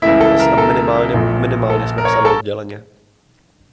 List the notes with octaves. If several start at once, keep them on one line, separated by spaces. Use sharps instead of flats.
C#2 C#3 E3 A3 E4 E5
A4
A#4
A4
A#1 A#2 F3 A3
A4
A#4
C#5
A#4
A4 A5